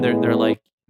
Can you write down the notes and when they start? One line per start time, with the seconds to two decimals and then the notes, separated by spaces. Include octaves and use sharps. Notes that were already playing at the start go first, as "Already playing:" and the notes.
Already playing: A2 E3 G#3 B3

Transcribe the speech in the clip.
They're they're like